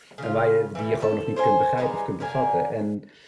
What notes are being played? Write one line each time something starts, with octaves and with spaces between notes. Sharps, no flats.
C#3 F4
E3 G3
F3 A4
C5 C#5 E5 G#5
E3 G3 G#3 D#4
D3 A#4 D5 G#5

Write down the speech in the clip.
En waar je, die je gewoon nog niet kunt begrijpen of kunt bevatten. En